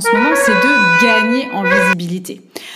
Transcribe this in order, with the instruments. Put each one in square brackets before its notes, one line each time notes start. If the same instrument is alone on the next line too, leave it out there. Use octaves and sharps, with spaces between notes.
[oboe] A#4
B4
C#5
C#5
B4
B4
C#5
B4